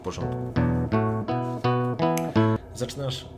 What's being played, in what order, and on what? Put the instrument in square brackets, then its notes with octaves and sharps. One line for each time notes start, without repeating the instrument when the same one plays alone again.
[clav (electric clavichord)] B2 F#3 A3
E2 B2 F#3 D4
A2 A3 F#4
B2 B3 E4
B2 B3 F#4
E3 B3 E4
A2 A3 E4